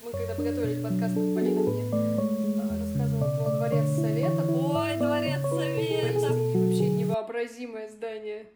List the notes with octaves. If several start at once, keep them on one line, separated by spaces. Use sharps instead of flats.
F#2 C#5
D4
B2
F#3
D4 A4
F#4
B3 G#4
A4
A2 B4
A3 D5
G#3 C#5
G#3
E2
C#3
B2 D5
A3 D5
D3 C#5
E4
E3 C#5
E4
G#2 E5
B3 D5
C#3 C#5
C#5
E4 B4
B2 A4
G#4
B2
G#4
B2 A4
F#3 F#4
D3 G#4